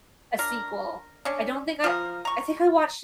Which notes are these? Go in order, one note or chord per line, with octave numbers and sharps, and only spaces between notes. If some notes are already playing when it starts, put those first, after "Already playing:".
D4 A#4
C#4 D4
F3 A#4
A#5 C#6